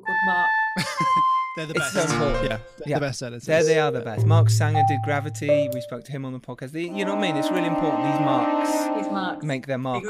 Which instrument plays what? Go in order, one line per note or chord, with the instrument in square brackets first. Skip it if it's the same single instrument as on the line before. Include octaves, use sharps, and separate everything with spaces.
[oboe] A5
C6
[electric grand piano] F6
D3
A#2
C5
[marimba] A#4
A2
G5
D5
[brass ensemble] C4 D4 D#4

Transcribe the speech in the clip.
called Mark. They're the It's best. so important. Yeah, they're Yeah. the best editors. There they are, the Yeah. best. Mark Sanger did Gravity. We spoke to him on the podcast. The- you know what I mean? It's really important. These marks These Marks make their mark on you.